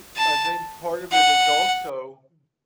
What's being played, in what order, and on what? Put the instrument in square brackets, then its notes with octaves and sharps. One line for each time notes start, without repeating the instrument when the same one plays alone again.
[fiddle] A5
F#5